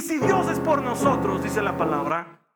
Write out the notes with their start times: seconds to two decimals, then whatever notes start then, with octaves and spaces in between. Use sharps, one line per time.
0.21 E2 C3 F3 G#3 C#4
1.00 E2 C3 F3 G#3 C#4
1.80 F3 A3 C#4 E4